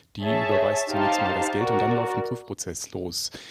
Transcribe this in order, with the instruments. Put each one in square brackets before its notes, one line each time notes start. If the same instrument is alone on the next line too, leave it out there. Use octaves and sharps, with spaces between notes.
[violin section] G#4 C#5 E5 A5
D#4 G4 C5 F5 A5
F#4 A#4 D5